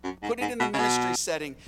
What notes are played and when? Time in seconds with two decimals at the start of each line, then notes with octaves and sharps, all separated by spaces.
0.03 F#2
0.22 G#2
0.41 G#2
0.59 B2
0.73 C#3
0.78 B2